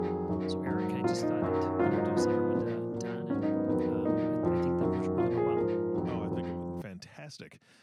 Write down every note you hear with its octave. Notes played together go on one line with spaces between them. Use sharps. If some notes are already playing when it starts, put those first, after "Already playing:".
Already playing: F2 D#3 F#3 G#4
F#2 D#3 F#3
G#2 D#3 F#3
A#2 F3 F4
D#4
F#2 D#3 F#3
G#2 D#3 F#3 F4
D#4
G#2 F3 B3
A#2 F3
A#2 F#3
G#2 D#3 F#3 C#4
D#4
B3
F2 D#3 F#3 B3
A#2 F#3 D#4
F2 F3
F#2 D#3 F#3
A#2 F3 F4
G#4
G#2 F3 A#4
F2 D#3 F#3
F2 F3